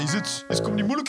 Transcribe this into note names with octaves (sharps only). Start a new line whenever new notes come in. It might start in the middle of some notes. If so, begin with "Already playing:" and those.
Already playing: B2
C#4
A1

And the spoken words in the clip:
is het. Is het komt niet moeilijk